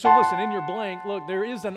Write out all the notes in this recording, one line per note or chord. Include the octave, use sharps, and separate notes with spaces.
F#5 A5 C6